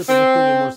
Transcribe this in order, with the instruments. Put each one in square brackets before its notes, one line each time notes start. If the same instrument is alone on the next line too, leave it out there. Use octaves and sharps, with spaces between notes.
[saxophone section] C4